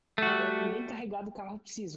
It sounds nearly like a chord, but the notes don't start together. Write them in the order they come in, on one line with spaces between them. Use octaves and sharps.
A3 F#4 G3